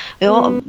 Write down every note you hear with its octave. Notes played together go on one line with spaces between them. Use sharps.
B3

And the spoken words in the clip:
jo,